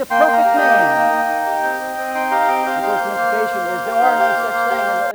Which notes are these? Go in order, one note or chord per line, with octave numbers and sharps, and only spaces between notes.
A#3 G5 C6
A#3 C6
F5 A#5
G4 A#5
D#5 G5
A#3
D#4
A#3
A#3
D#4
G4
C4
C4
C4
D#4 G5 C6
G4 F5 A#5
C4 D#5 G5
G4 C5 F5
D#4 C5 F5
A#3
A#3
A#3
A#3
A#3
G4
D#4
G4
A#3
A#3
G4
A#3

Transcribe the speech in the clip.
a perfect man. And of course, the implication is there are no such thing as a,